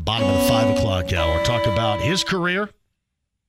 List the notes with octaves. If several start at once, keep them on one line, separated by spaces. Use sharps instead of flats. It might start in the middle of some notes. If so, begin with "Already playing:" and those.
B3 C#4 C#5
E4 D5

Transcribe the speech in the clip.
bottom of the five o'clock hour. Talk about his career.